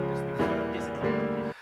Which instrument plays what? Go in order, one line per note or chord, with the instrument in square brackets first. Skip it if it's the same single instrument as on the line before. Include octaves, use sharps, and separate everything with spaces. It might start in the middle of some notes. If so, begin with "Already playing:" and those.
Already playing: [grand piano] C#2 C#3 F3
E2 E3 G3 A#3 E4
D2 D3 G3 A#3